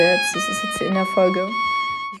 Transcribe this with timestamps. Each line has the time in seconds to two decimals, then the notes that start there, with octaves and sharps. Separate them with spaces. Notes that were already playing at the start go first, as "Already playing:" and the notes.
Already playing: G#5
0.36 D#5
0.94 C#6
1.51 C#6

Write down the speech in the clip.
jetzt. Das ist jetzt hier in der Folge. Ich